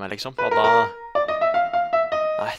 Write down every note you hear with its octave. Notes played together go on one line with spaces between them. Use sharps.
B4
A#4
A#4
D5
D#5
E5
F5
F5
E5
D#5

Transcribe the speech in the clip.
meg, liksom. Og da Nei,